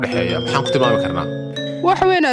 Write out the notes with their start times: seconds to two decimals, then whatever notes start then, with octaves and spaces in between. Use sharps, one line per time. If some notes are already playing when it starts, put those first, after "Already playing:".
Already playing: B3
0.12 A#2 B4
0.29 A#4
0.48 F#3 B4
0.66 C5
0.83 C#3 C#5
1.20 A3
1.56 C#3 D5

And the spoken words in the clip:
dhexeeya? Maxaan ku tilmaami karnaa? Wax weyna